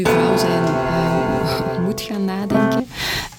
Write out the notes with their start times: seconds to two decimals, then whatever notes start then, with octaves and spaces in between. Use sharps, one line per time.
0.05 D2 C3 A3 B3 F4
2.50 C3 A3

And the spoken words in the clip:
je vrouw zijn um, moet gaan nadenken,